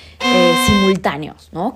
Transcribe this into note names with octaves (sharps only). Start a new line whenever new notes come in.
B3 C5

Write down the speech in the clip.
eh, simultáneos, ¿no?